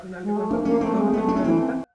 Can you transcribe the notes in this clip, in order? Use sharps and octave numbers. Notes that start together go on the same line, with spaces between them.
G#3
A3
A#3 D4
A#3 C#4
A3 C4
G#3
A3 B3
D4
C#4
E3 C4